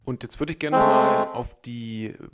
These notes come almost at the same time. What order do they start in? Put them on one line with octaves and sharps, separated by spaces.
C4 G#3 A3